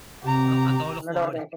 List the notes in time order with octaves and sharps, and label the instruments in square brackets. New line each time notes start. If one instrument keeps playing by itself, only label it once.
[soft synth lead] C3 [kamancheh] G4 A#5